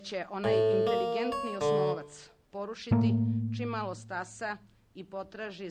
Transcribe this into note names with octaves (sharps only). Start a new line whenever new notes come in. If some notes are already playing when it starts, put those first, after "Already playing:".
A2
A#3
C#5
D3
A2 A3 A#3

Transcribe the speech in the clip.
će onaj inteligentni osnovac porušiti čim malo stasa i potraži